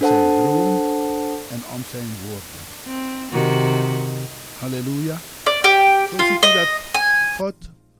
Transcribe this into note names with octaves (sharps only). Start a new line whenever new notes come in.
D4 A4 C5 F#5 A5
C4
C3 D#3 F#4
D5
G4
F4
D#5
G#5